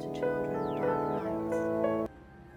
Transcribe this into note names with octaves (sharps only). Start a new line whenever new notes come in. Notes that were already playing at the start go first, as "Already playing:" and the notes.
Already playing: D3 G#3 B3 E4
B4
A4
B4
A4
A2 E3 A3 E4
B4
C#5